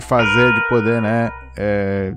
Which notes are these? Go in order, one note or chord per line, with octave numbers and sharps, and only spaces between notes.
A#4 B4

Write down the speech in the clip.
fazer, de poder, né? É,